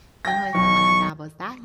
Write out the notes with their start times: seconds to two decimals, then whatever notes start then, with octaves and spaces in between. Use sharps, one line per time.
0.25 G5 A#6
0.55 B1 C#6